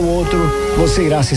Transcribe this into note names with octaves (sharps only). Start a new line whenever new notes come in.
G#4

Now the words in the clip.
outro, você irá se